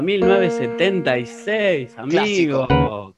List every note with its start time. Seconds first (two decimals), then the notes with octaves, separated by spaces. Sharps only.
0.22 A#3
2.70 D#2 C#3 A#4 B4 F#5